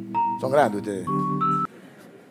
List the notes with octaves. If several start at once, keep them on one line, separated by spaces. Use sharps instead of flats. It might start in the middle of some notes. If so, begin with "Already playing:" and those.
Already playing: A#2 G3 B3 E4
A#5
A#2 G3 B3 E4
D3 F#3 B3 D4 G4 C#6
E6